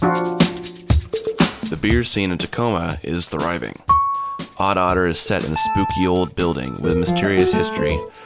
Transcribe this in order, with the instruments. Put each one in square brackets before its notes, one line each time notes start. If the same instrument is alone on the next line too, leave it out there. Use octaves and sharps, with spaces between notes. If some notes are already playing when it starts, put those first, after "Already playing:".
[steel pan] F3 D4 F4 F#4
[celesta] C#6
[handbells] A5
[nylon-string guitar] A#4
F3
D#5
F#4
A3
C5
B4